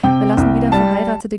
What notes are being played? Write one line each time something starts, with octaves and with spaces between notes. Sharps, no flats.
C3 G5
C2
G3 A5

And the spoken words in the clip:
wir lassen wieder verheiratete